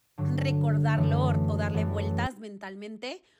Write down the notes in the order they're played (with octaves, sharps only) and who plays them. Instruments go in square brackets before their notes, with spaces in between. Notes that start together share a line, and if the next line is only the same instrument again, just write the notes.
[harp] G2 D3 F#3
F#2 E3 A3
F#2 E3 A3